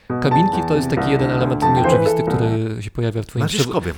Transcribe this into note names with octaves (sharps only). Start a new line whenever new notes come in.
B2
E2 A5
E2
C3
C2
D2
D2
F2 A5
G5
E3 C5
B4
E3 A4
C2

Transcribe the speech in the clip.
Kabinki to jest taki jeden element nieoczywisty, który się pojawia w twoim przewodniku.